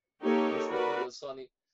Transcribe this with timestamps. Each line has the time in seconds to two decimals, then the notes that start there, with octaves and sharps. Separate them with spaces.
0.22 A#3 D#4 G4 A4 C#5
0.70 F#4 A#4 B4 D5